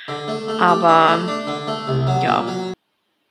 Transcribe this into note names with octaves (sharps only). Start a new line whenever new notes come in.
D3
A3
A3
G4
D4
A3
D4
D3
A3
C2
F#3
A#2
F#3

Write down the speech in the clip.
Aber ja,